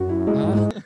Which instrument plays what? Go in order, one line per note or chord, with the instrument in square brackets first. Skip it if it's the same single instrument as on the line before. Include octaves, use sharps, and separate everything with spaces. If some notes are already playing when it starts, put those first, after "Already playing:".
Already playing: [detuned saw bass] F#2 [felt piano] F#4
[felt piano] E4
G#3
[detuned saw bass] G#2
[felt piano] G#3